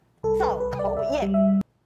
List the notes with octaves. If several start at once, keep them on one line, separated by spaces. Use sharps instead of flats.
C2 A4
B4
C2
B4
C2
D5
C2 E5
G3
E5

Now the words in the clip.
造口业，